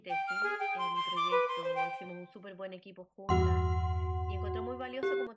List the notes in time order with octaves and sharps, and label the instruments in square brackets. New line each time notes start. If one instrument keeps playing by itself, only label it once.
[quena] G5
F6
G#4
G5
C6
C6
D6
B4
C6
C5
G5
[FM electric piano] E2 G2 [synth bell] F#4 F#5 C6
[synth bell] G4